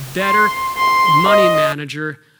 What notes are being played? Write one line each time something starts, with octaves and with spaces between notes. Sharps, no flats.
C6
C6
D#5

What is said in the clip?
better money manager